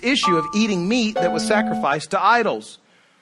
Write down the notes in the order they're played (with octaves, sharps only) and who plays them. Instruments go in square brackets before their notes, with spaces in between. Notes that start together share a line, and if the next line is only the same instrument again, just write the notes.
[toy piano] A5 D6
[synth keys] A3 F#5 [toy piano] C5